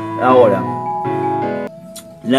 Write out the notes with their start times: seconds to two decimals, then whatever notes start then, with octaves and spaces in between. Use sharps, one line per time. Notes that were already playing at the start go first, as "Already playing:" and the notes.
Already playing: A2 B5
0.11 B5
0.29 G#2 B2 F#4
0.48 B5
0.66 G#5
0.86 G#5
1.05 A2 C#3 F#4
1.23 G#5
1.42 G#3 B3 D5